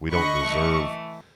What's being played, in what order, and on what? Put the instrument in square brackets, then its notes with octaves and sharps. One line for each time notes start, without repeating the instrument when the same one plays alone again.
[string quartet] D3 B5 F#6 [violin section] D#5 C#6
[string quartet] E3 A3